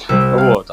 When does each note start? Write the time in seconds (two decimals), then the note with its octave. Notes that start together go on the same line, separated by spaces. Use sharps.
0.09 C2 C3 G3 E5
0.38 F5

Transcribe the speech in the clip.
Вот.